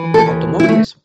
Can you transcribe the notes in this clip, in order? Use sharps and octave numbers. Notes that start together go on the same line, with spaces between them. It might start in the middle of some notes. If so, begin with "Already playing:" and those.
Already playing: E3
A4
D#2
E4
A3